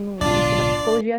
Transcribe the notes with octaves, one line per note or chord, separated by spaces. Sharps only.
D1 B1 D4 F4 D5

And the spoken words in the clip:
não, não sou da psicologia,